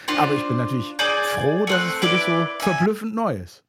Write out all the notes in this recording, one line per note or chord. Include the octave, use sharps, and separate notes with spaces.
D4 F4 C5
G#4 D5 G#5 G6
A3 C4 F#6
E4 B4 D5
E5 G#5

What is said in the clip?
Aber ich bin natürlich froh, dass es für dich so verblüffend neu ist.